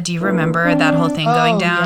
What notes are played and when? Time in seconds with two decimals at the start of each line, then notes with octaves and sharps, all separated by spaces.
0.21 A#2 D3 A3 E4 F4 B4
0.65 C4 D4